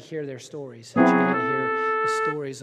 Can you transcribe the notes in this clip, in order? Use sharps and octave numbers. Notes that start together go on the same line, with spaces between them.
F#3 B3 C4 E4 G#4
A4